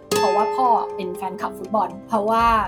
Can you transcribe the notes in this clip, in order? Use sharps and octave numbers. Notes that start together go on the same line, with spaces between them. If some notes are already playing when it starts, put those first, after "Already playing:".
G#4 A5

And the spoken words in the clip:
เพราะว่าพ่อเป็นแฟนคลับฟุตบอล เพราะว่า